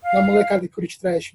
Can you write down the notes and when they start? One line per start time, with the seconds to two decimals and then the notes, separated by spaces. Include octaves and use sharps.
0.04 F5